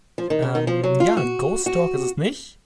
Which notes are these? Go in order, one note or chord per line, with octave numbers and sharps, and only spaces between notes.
F3
D#3
C#3
D#3
F3
F#3
F4
F#4
F#4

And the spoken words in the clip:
ähm, ja, Ghost Dog ist es nicht.